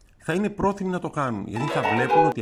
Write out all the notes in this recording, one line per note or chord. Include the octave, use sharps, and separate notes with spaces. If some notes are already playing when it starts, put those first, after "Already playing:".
E4 A5
B4 C#5 E5
D#5 F#5 A5 A#5
D#4 A#4 C5
G4 B4 G#5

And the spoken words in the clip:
θα είναι πρόθυμοι να το κάνουν, γιατί θα βλέπουν ότι